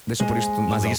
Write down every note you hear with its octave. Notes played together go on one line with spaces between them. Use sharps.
G#3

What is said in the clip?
Deixa-me pôr isto Não mais me alto.